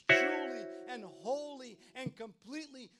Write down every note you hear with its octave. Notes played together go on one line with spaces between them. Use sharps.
E4 F#4 C5 C#5 E5 F#5